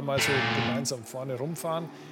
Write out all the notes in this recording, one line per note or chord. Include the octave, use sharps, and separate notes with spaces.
A#2 A3